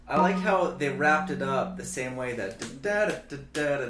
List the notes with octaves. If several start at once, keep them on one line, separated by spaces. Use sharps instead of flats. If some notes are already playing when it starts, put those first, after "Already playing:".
F#3 A#5 D#6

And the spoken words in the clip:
I like how they wrapped it up the same way that da da da da